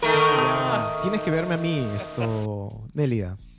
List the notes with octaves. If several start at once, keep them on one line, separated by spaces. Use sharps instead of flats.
D#3 A3 A#4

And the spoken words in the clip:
Ah, ya. Tienes que verme a mí, esto, Nélida.